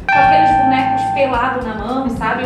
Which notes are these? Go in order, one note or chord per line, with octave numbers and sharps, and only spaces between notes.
G5 A5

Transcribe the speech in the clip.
com aqueles bonecos pelados na mão, sabe?